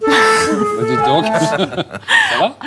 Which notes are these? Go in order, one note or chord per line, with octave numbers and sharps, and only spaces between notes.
A4
G#4
A4
G#5
A3